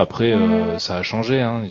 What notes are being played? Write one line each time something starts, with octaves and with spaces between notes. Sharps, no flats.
A3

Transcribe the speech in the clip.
Après ça a changé, hein.